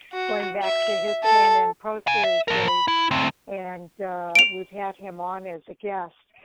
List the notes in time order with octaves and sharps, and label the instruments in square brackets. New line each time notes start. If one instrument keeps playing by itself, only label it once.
[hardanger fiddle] F#4
E5
A4
[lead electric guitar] F5 G#5
E5
F3 A#4
B5
E4
D2 C4
[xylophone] D7 F7